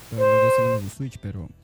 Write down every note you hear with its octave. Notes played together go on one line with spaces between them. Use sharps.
C5